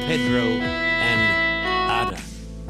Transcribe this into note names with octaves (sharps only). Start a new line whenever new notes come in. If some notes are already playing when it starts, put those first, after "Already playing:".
Already playing: B3
E4
F#4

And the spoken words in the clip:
Pedro and Ada.